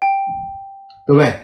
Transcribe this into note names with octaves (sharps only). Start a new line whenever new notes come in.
G5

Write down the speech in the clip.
对不对？